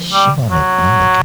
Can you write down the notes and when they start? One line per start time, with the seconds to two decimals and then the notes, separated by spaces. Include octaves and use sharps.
0.13 G3
0.50 F#3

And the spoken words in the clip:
島根なんだっけ？